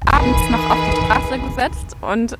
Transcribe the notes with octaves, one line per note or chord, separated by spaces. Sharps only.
D#3 E3 G#4 B4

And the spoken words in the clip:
abends noch auf die Straße gesetzt und